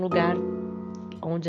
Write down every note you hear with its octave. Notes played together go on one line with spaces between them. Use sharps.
F#2 F#3 A3 F4 B4 D#6